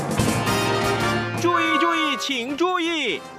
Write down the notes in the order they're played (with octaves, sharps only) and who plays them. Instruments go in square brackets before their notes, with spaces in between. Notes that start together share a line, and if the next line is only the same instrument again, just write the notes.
[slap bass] A2 C4 [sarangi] F3 [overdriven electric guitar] F4 C5
[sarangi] C#5 [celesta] C#6 D6 F#6